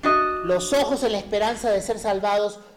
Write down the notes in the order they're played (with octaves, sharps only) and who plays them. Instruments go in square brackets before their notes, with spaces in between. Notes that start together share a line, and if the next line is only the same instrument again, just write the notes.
[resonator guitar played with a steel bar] D4 F#4 D#5